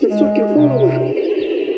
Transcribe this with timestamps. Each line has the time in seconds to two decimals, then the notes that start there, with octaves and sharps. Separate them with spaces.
0.10 G#3
0.57 C3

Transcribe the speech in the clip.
their fucking phone away.